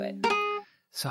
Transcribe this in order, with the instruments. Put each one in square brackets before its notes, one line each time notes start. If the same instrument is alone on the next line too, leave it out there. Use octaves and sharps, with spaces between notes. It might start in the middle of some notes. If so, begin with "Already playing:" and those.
Already playing: [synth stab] G3 C#4
[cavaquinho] A#4
G#4